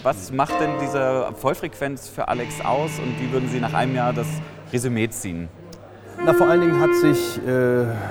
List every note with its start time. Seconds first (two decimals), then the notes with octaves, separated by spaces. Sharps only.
0.49 D#4 A4 C5 D5 F5
2.32 D#3 A4
6.18 F4